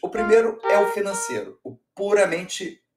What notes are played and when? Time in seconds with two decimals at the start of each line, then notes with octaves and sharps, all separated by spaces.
0.17 F4 F5
0.64 G4 A#4
1.11 A#4